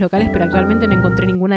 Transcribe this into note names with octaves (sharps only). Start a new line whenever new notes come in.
F2 D3 G3 E5
B4
F2 D3 G3 A#4
C2 A#2 G3